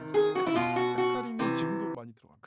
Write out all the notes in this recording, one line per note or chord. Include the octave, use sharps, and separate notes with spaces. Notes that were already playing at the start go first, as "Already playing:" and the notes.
Already playing: C3 D#3
G#4
F#4
E4
B2 F4
F#4
F#4
C3 E3